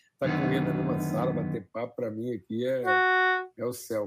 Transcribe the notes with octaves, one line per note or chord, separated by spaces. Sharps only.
F#2 D3 D#3 B3
F#4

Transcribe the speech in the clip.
tá com ele na mesma sala, bater papo para mim aqui é, é o céu.